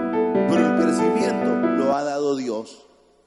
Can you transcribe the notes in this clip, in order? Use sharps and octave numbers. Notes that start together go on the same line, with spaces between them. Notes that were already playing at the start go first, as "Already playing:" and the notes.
Already playing: G3 B3 E4
A4
G3
B3
E4
A4
G3
B3
E4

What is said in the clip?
pero el crecimiento lo ha dado Dios.